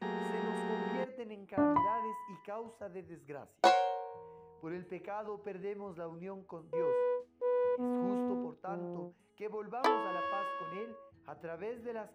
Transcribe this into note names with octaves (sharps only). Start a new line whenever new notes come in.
F#3 A3 A#3 G4 G#4 A#5
D4
B5
A#4 C5 C#5 F#5
B4
B4
B3
F3
E4 A4 C#5